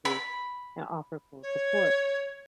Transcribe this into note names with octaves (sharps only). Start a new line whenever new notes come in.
B5
C#5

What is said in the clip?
you and offer full support.